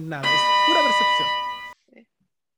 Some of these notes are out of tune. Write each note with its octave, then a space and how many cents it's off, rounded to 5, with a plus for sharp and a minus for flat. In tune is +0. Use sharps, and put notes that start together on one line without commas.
D#5 -45 B5 +0